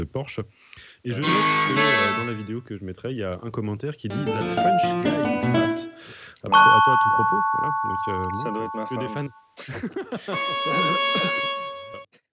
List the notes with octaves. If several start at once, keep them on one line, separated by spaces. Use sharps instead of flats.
D#3 G#3 C#6
A3 A4 C#5
G3
A4
F3
F5
F3
D4
B3
B2
E4
A5 C#6 F#6
C#5 C#6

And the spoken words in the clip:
de Porsche. Et je note que dans la vidéo que je mettrai, il y a un commentaire qui dit That French guy is hot. À, toi, à tout propos. Voilà. Donc, Ça doit être ma femme. Des fans. a